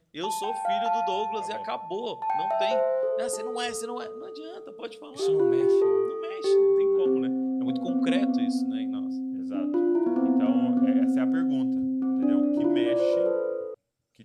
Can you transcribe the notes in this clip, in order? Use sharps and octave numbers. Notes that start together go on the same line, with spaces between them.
A5
G5
F5
A5
A5
G5
E5
C5
A4
A4
G4
F4
G4
A4
G4
C4
B3
C4
C4
B3
C4
D4
F4
E4
B3
C4
B3
C4
C4
D4
D4
E4
F4
D5
C5
B4
A4